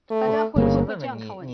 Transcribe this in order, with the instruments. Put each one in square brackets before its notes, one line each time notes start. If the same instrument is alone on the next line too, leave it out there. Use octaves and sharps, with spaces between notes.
[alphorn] A3
[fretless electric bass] G1 A#3 [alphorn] C#3